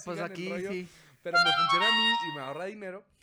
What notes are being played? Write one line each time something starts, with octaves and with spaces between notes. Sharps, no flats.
F5
G5
E6
C#6
A#5